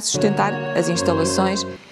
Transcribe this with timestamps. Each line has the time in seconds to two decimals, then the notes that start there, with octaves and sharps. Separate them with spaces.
0.14 D3 F#3 A#3 F#4 C#5
0.95 F#2 C5